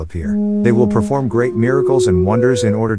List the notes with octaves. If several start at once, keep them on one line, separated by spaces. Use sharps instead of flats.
G#3
F4
F#4
B4